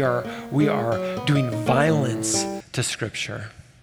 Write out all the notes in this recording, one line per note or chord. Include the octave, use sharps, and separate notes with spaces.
F#3
A#3
G#3
F#3
B3
D#5
D#4
A#3
A2
G3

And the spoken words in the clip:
are we are doing violence to scripture.